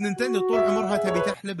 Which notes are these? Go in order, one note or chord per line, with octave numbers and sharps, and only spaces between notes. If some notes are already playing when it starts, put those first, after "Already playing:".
Already playing: F#5
F#4
E5
F#5
G#4 E5
C#5
B4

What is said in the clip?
نينتندو طول عمرها تبي تحلب